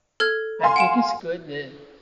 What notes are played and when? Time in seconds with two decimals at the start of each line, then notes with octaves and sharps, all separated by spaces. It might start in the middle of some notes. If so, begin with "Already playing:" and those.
0.20 A4 F6 G#6
0.63 F5 G#5 C6
0.76 F#5 D7 E7